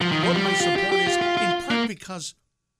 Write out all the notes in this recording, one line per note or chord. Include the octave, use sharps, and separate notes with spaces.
F3
D#3
F3
G3
G4
F4
G4
G4
F4
F4
F4
A#3